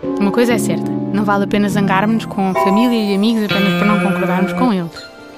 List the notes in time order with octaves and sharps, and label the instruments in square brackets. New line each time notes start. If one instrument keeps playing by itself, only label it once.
[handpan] C#4 F#4 C5
C3 G#3 C#4 E4 F4
D4
E3 A#3
[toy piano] F#4 G4 E5 G5 B5
[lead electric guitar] F3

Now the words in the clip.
Uma coisa é certa: não vale a pena zangarmos com família e amigos apenas por não concordarmos com eles.